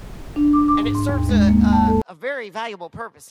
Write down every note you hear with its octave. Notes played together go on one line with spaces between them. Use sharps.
D4
D6
D6
G#2
C6
D#2
G#3
A#3
A5
A4